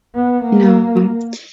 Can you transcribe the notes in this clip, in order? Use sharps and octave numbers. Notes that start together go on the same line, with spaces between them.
B3
A#3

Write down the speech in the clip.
Genau.